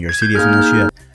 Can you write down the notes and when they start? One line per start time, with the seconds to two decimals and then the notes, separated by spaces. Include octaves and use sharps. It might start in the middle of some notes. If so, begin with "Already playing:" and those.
0.09 G#6
0.22 G6
0.35 A#3 D#4 G#4 F6
0.49 F6
0.61 G6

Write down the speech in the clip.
York City es una ciudad